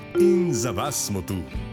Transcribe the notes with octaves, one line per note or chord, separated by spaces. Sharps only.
F4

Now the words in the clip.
in za vas smo tu.